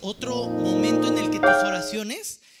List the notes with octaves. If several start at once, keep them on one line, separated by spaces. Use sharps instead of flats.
F2 A#2
D#4
G#4 C#5 E5 F5 G5